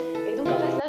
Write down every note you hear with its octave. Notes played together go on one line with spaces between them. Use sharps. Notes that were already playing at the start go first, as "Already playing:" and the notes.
Already playing: E3 B3 B4
A4
C3 E3 G#3 B3 F4